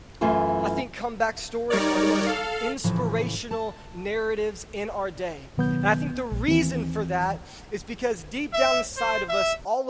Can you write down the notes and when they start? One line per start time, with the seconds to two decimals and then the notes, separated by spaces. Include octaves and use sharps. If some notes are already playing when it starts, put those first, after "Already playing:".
0.21 F#2 E3 A3 F4 G#5
1.70 G3 D#4 A#4 C#5 D5
2.26 A4 F5
2.84 A2 C#3 E3 F3
3.51 A5
5.57 C#2 B2 D#3 F#3 B3 G6
6.32 A#1
6.48 D#2 E3 C4
8.53 E5
8.97 C5
9.29 E5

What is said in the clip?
I think comeback stories are the most inspirational narratives in our day. And I think the reason for that is because deep down inside of us, all